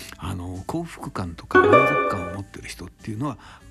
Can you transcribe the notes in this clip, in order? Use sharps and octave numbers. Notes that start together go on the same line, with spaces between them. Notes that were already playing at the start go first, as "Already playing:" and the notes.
F#4
G#4
D5